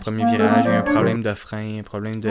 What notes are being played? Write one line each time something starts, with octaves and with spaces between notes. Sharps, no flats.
A#3
A3 C#4 A4 A#4
A#3 C4
F#3 A#3 C5 D5
D4 C#5
C3 D#3 F#3 F4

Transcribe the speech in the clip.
Premier virage, il y a eu un problème de frein, un problème de.